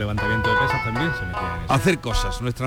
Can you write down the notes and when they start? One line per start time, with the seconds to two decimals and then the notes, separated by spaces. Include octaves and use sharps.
0.17 B2 B4
0.44 B4
0.56 G#3 B3
0.70 A4
0.95 B2 F#4
1.33 G#3 B3
1.73 E3
2.11 B3